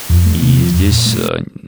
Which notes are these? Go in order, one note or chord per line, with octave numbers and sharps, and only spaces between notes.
F2
A3
C3
F3
F2
A#2
A3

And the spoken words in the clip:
и здесь э,